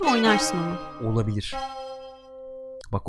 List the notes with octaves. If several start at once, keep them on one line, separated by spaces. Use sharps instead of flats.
D4 F#4 B4
D3 C4 D#4
C4